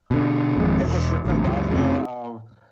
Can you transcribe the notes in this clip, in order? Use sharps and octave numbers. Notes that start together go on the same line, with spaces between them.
B2 D3
G#1 F2 G#3
E1
A1 D2
C#2 F#2
F1 A#1 F2 C#3